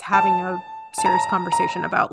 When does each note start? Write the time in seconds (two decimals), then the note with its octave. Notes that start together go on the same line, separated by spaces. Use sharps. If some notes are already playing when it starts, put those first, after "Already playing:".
0.13 A5
0.98 A5
1.06 A#5
1.52 A#5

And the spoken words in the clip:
having a serious conversation about